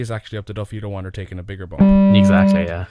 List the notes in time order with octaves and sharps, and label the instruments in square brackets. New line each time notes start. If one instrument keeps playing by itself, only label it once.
[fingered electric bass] G3